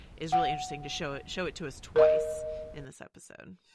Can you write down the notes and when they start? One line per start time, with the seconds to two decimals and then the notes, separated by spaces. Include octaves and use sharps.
0.32 F#5
1.96 A#4 D#5